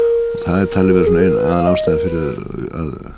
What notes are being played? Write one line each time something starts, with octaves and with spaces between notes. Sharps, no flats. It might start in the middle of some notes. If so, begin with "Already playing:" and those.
Already playing: A#4
G#4
A#4
B4
F5
D#5
A#4
B4